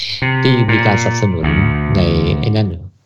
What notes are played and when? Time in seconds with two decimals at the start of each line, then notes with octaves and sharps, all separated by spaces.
0.22 C3
0.68 A#2
1.43 D2